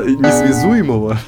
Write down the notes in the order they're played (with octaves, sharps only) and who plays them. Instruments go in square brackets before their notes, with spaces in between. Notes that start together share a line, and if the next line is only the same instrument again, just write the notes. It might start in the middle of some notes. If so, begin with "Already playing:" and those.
[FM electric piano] B2 D4 G#4 F#5 B6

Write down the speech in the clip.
несвязуемого,